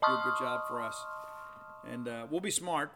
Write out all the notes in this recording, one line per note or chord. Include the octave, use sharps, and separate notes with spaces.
D#5 A5 C6 C#6 D#6 F6